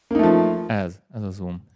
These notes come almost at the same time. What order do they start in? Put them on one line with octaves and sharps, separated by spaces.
A#3 D#4 A3 F3